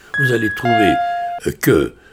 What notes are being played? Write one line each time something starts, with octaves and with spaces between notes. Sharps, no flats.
G#6
F5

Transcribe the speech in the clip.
vous allez trouver euh, que